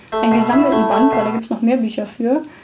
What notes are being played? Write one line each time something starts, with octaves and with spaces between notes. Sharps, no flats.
A3
B2
E4
A3
A3
B2